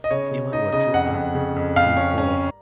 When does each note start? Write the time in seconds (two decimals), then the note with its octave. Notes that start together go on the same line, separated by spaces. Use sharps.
0.04 D#5
0.11 C#3 C#5
0.31 C#3
0.52 D#4 D#5
0.72 C#3 D#5
0.94 F2 F#5
1.14 F2
1.35 C#3
1.56 F2
1.76 F2 F5
1.97 C#4
2.18 C#4